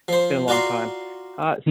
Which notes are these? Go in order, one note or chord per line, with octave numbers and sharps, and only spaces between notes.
F3 C5
F4 F#4 D5 A#5 C6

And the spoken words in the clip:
it's been a long time. Uh, hmm.